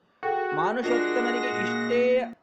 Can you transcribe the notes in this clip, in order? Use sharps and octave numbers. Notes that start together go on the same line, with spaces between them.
F#4 G#4 A4 G5
G#3 D4 F4 F#4 A#4 A#6 F7
A#2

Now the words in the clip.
ಮಾನುಷೋತ್ತಮರಿಗೆ ಇಷ್ಟೇ